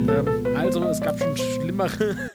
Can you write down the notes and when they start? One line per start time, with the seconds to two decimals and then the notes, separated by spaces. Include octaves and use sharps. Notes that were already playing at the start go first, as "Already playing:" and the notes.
Already playing: C2 A#2 F3 G#3 B3
0.08 A4
0.27 A4
0.45 B4
0.64 C5
0.82 D#5
1.02 D5
1.21 C#5
1.39 C5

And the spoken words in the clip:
Ähm, also, es gab schon schlimmere